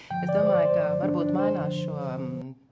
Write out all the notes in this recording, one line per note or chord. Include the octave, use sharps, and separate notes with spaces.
G2 D3 F3 G5
D5
C5
D5
C5
G2 D3 F3
D4
D4
C5
F2 D3 F3